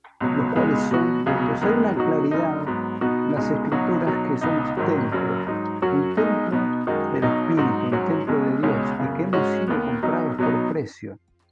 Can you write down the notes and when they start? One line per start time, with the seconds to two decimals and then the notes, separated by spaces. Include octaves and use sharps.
0.21 C#2 B2 F#3 B3
0.56 C#2 B2 G#3 B3
0.91 B2 F#3 B3 F#4
1.26 C#2 C#3 F#3 B3
1.61 F#2 D#3 G#3 B3
1.96 B2 F#3 D#4 F#4
2.31 F#1 F#2 F#3 D#4
2.67 G#2 F#3 B3
3.01 B2 B3 D#4 F#4
3.36 C#2 B2 G#3 D#4
3.72 C#2 B2 F#3 D#4 F#4
4.06 B2 F#3 D#4
4.41 C#2 B2 B3 D#4
4.77 G#1 G#2 D#3 F#3
5.12 F#1 F#2 F#3
5.47 G#2 F#3 D#4
5.82 F#2 F#3 C#4 F#4
6.17 B1 B2 G#3 D#4
6.52 B2 B3 D#4
6.87 F#2 D#3 G#3 D#4 F#4
7.22 B1 B2 F#3 D#4
7.57 G#2 F#3 D#4 F#4
7.92 G#2 F#3 C#4 F#4
8.27 B1 B2 G#3
8.63 C#2 B2 G#3 C#4
8.98 F#2 C#3 B3
9.33 G#2 G#3 C#4 F#4
9.68 D#2 D#3 B3
10.03 B1 B2 F#3 D#4
10.39 B2 F#3 B3 D#4